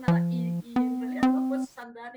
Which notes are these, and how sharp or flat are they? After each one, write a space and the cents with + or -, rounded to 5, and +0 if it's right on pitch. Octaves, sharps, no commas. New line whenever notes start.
F3 -30
B3 +40
C4 -10